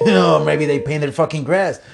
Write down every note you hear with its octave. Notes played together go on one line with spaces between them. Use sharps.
A#4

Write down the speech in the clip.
You know, maybe they painted fucking grass.